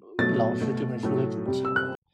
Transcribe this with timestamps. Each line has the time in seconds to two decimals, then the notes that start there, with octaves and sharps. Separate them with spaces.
0.19 B2 F#3 A3 A6
0.61 B2 A3
1.03 A2 F#3 A3
1.46 C3 G3
1.65 E6
1.76 F#6